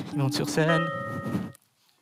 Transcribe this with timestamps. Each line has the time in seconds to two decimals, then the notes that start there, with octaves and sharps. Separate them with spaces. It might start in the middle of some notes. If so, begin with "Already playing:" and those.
0.13 D4
0.68 C5 C#5 D#6 E6 A#6 G7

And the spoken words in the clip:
Il monte sur scène,